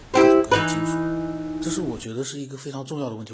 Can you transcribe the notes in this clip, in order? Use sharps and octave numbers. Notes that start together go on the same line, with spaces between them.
E4 G4 C5
E3 D#4 B4